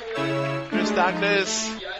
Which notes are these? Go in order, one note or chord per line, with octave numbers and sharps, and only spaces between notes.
C#3 E4 C#5 E6
G#3 A3 D4
F3 D#4
A3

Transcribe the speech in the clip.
Chris Douglas,